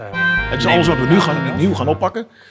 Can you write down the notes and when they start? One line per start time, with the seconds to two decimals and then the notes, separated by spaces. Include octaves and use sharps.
0.13 F3 G4 C5 G5
0.37 G#1 A#3
1.07 E3
1.55 G2